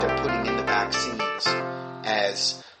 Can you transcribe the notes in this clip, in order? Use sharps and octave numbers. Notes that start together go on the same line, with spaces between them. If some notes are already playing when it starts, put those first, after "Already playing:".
Already playing: C2 C3 A3 C4
G4
F4
G4
F4 A4
A4 D5
A4 D5
C3 F3 F4 A4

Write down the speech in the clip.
they're putting in the vaccines as